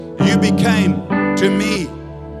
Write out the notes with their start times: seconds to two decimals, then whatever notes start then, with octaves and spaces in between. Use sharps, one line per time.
0.20 F#2 D3 G3
1.10 G3 B3 D4